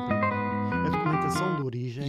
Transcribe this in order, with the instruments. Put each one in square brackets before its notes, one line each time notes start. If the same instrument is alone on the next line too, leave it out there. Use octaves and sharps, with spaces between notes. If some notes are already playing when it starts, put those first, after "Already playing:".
Already playing: [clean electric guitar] B3
G#2 D#5
C5
B3 B4
G#2
F2 B4
D#3 G#4
F4
F2 G4
D#3 F4